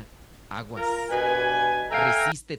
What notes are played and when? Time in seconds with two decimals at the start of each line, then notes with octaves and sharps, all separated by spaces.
0.76 F4 A#4 A#5
1.10 G2 B2 B4 G#5
1.91 A4 E5 F5 G5 G#5 A#5